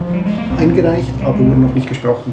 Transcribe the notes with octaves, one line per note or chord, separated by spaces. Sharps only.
F3
G3
G#3
A#3
C2 A#2 C4
G3
G#3
C2 A#2 A#3